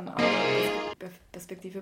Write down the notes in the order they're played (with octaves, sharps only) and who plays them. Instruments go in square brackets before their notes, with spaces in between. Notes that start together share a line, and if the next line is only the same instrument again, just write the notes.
[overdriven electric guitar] G3 C5 [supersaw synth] A#3 [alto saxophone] D#4 [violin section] F4 G#4